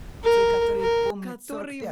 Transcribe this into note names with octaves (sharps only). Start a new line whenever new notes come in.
A#4
A#4